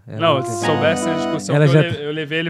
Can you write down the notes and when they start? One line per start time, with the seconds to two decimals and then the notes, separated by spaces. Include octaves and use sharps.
0.21 F4
0.62 G2 B3 D#5 F#5 G#5 A#5
1.02 E4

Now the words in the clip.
Ela não, quer se soubessem a discussão, Ela que eu, já le- eu levei ele